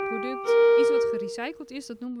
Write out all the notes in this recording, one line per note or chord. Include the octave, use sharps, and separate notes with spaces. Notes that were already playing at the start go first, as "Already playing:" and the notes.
Already playing: G4
A#4